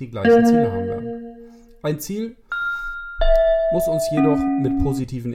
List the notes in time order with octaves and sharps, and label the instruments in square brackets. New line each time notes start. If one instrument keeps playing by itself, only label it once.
[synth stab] A#3
[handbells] F6
E5
C#4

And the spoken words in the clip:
die gleichen Ziele haben werden. Ein Ziel muss uns jedoch mit positiven